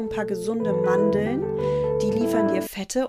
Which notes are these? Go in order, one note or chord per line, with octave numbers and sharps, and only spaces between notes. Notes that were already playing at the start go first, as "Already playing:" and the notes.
Already playing: A4
B2 A3
G2 E3 B3 B4
A4
B4
E4
E2 D3 G3 B3
G4
A4
D2 D3 A3 B4
A4
A2 G3 B3 A4
E4
E4
D4